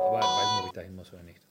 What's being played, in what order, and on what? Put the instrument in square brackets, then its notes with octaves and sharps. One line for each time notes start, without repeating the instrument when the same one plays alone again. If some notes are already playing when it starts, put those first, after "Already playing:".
Already playing: [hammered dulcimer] F#3 A3 B3
[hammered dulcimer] E3 [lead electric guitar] B4